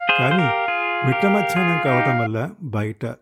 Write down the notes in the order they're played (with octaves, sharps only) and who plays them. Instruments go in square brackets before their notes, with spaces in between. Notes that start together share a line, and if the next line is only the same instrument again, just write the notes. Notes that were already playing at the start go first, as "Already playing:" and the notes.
Already playing: [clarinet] F5
[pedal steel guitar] G#4 C5
C5
G4 A#4
F4 G#4
G4 A#4
F4 G#4
D#4 G4